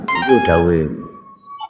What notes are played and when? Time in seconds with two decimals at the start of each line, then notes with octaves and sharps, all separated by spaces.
0.08 C6
0.15 A#5
0.22 G5
0.29 G#5